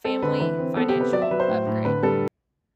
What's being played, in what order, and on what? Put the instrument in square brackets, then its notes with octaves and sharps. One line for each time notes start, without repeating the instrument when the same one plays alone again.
[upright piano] C4 A4
D3 B4
E3 B4
C4
B3 A4
G4
C3
B4
F#3 D5
E5
F#3 B4
C5
A2
A2
D3 B4
G3 A4